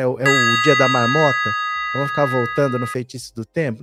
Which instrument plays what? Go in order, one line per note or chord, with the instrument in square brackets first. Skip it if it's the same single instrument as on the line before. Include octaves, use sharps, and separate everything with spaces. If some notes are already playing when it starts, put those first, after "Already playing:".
[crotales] D#6 G#6 B6